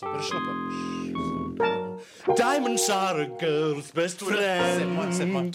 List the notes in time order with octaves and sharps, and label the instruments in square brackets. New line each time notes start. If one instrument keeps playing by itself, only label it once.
[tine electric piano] G4 A4
[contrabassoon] F1 [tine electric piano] C6 D#6 G#6
[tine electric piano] E2 C#6
[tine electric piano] F#3 [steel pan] A#4 A5
[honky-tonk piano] F#4 A#4 F5 G5
[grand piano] B1 B3 C#4 A#4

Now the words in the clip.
Bare slapp av. Diamonds are a girl's best Se på meg, se på meg.